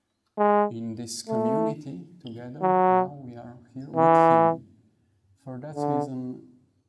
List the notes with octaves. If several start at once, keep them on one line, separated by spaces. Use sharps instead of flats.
G#3
A3
F#3
E3
D3